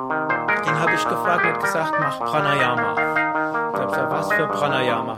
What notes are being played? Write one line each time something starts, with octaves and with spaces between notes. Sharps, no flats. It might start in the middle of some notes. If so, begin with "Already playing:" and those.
Already playing: C3
D#3
A#2 C5
G#3 A#4
A#2 C5
D#4 G#4
A#2
G#3
G4
A#2 G#4
G3 A#4
D#4
D5
C4 D#5
A#2
G3
D5
D#3 D#5
A#3 F5
D#3 F5
D#4 F5
D#3
A#3
G2
D#3
G2
G#3 D#5
G2
D#3
C3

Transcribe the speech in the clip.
den habe ich gefragt und hat gesagt, mach Pranayama. Ich habe gesagt, was für Pranayama?